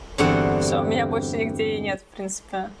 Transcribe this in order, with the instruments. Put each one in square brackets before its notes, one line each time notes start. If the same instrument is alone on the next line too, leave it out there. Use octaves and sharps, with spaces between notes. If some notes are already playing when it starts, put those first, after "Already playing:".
[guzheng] E2 G2 D3 C4 F#4 F#5